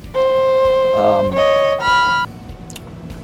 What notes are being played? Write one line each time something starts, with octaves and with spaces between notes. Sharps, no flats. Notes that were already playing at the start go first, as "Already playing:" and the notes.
C5
C#5 D#5
B5 F6